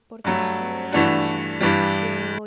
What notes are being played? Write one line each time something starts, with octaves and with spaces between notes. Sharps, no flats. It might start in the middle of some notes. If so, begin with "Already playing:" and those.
G2 F#3 A3
G2 E3 A3 D4 F#4
G2 E3 G3